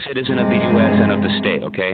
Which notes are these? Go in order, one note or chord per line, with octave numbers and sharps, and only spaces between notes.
G2 C3 F3 G#3